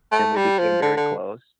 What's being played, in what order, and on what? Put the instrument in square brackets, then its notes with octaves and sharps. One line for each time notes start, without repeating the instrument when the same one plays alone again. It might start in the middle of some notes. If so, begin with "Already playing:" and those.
[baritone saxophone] A3
G3
F3
D3
D3